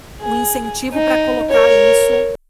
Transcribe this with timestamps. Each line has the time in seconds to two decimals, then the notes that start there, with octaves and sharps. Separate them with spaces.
0.21 G#4
0.93 D#4
1.50 A#4 C#5